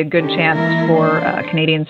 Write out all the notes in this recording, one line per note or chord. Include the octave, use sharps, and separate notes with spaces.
D3 D#3 C#4 G4
E3 G#3 A#3 E4 A#4
D4 C5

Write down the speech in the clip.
a good chance for uh, Canadiens